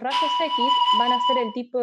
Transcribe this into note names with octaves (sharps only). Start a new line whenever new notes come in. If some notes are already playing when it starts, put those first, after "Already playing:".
B5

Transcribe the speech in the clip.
rayos X van a ser el tipo